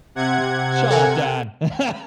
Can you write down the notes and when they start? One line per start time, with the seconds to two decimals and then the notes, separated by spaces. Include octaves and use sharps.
0.15 C3 F#5 G#6
0.91 A4 A#4 G#5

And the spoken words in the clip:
shut up dan.